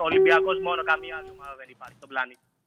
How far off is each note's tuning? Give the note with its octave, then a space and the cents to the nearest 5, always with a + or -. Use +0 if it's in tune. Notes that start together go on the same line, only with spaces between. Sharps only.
G4 -45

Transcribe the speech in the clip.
Ολυμπιακός μόνο, καμία άλλη ομάδα δεν υπάρχει στον πλανήτη.